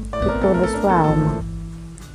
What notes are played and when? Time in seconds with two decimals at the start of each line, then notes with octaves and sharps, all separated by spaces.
0.13 A2 D5
0.28 C4 A#4
0.43 A3 A4
0.54 A#4
0.59 A2 A4
0.73 D4 A#4
0.89 A#3 A4
1.04 F3 A4
1.19 A2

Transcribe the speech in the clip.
e toda a sua alma.